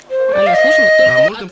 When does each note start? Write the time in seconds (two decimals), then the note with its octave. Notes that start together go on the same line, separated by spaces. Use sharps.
0.10 C5
0.33 D5
0.47 F5
0.54 D#5